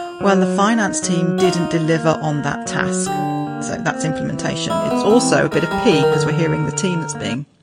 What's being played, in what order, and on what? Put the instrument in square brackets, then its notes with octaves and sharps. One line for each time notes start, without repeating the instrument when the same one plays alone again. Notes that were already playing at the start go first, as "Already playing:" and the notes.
Already playing: [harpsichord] F4
[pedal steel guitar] F#3
D#4
F#3
[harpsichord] F#4
[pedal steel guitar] D#4 [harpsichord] F4
[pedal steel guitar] A#3
A#3
F#3
[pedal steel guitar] D3 [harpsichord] G4
[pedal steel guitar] A#3
C4
E3
[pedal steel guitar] G#3 [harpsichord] E4
[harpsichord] B3
[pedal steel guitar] E3 [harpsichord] C4
[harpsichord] G#3 [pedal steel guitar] A#4
[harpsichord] G3
[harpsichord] D#3 [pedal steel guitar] A#4
[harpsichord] D#3
D3
[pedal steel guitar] A#4
A#4
A#3